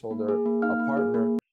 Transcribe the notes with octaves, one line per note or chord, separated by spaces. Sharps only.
A#3
G#4
A#3
D#4 F5 F6
A#3
G#4
A#3